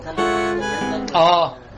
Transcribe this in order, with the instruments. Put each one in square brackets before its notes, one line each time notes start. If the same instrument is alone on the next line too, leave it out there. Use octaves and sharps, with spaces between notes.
[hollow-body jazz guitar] G#3 A4 [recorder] F4 [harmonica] C#5 E5 F#5
[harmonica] B4 G#5
[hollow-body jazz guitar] G#3 B3 G4 [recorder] C4